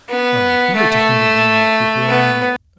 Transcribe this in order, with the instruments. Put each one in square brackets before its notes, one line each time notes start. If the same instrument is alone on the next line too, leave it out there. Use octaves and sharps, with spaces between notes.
[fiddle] B3
A3
B3